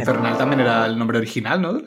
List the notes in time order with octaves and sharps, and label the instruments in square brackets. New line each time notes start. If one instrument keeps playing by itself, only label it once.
[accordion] D#3 F3 A3 C4 D4